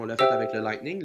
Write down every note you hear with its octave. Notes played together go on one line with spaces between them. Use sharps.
G4 C5 E5 G5 E6